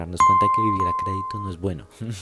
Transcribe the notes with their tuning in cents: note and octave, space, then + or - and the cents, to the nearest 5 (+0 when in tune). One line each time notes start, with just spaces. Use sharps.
C6 +0
C6 -10